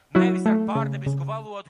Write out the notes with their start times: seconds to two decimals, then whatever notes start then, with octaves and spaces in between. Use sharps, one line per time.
0.15 F#3 E4 F#4
0.46 A3
0.75 C#3
1.06 C#3